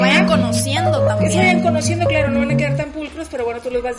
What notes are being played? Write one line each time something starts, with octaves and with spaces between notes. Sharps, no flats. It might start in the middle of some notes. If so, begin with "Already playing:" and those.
Already playing: F#3 D#5
A#3
G#2
G#2
G#2 F#5
D#5
G#2 C#5
D#5
F#3
A#3
G#2
G#2
C#2 C#5
A#3
C#3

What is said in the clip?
vayan conociendo Que también. se vayan conociendo, claro, no van a quedar tan pulcros, pero bueno, tú los vas